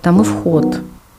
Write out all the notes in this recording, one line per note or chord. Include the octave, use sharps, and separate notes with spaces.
G#2
D#3 F#3 B3